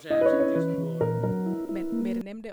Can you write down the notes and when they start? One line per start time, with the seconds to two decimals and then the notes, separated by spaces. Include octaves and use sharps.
0.10 E4 D#5
0.21 B4
0.26 C#5
0.33 C#4
0.40 C#5
0.55 E3 B4
0.78 E3
1.01 A#2 A#4
1.23 F#3 A#4
1.46 E4
1.69 E4
1.92 A#3